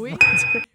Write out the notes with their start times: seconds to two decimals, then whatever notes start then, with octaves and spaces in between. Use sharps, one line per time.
0.21 D#7